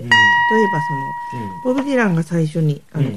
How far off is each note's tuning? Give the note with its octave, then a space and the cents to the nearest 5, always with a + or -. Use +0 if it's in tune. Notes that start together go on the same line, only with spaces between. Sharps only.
A#5 +40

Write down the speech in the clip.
うん。例えば、その、うん。ボブ・ディランが最初に、あの、うん。